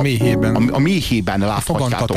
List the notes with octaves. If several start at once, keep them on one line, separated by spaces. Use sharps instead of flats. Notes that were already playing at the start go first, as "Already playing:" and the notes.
D3 F#3 C#4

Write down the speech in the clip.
méhében, a, a méhében láthatjátok.